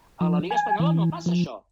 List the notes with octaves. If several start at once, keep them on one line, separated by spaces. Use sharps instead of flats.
F3
G#5
E3
F3